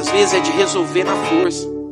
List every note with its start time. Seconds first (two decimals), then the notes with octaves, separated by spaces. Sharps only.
0.06 D#4 F4 F#4 G#4 A#4 G5
0.29 C#3 D#4 E4 D5 D#5
0.57 D#4 F5
1.05 F3 G#3 B3 G#4 A#5
1.23 A4 A#4 D#5 G5 G#5 A#5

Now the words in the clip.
Às vezes é de resolver na força.